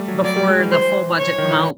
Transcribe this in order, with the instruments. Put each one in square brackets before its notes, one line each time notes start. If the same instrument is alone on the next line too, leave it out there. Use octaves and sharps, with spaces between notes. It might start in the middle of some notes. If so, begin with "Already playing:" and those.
Already playing: [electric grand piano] G3 A3
F#3
[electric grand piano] F#3 [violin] D5
[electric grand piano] G3
G#3
E3
[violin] C5
C#5
[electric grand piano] D#3
E3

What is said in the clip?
before the full budget come out,